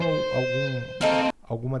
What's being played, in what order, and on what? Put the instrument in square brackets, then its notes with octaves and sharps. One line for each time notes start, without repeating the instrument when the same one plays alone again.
[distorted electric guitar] C5
[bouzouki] A#3 D#4 A4 [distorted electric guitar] C4